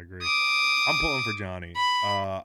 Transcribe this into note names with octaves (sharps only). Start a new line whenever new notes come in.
D6 D#6
B5